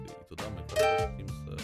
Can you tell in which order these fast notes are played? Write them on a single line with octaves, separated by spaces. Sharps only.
D#5 A4 G5